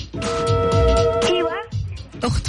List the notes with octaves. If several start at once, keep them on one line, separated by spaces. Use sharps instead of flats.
A#4 E5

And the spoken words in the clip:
أيوة. أخت